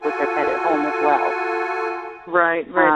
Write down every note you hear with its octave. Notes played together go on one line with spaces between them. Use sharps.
F4 F#4 A4 G#5